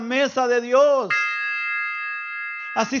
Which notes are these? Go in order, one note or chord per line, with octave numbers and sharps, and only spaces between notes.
D#6 F6 G#6 A#6 C7 E7